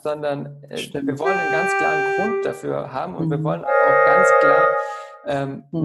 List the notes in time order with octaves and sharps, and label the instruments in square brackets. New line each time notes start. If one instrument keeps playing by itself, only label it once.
[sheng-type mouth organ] G4
[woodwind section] A#4 C5 C#5 D#5 F5 G#5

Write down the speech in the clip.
Sondern äh, wir wollen einen ganz klaren Grund dafür haben und mhm. wir wollen auch ganz klar ähm, mhm.